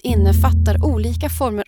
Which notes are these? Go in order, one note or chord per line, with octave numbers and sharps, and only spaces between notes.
A#1 E2 A3